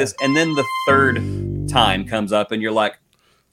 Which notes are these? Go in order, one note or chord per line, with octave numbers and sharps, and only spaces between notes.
C6
G1